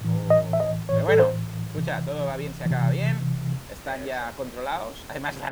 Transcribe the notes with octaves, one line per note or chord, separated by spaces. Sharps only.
A2 E3
D#5
E5
D#5
A2 E3 C#5
A4
C5
C3 E3
C3 E3